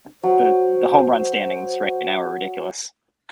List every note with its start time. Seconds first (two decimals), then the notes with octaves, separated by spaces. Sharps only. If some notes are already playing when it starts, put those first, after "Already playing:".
0.23 F#3 C5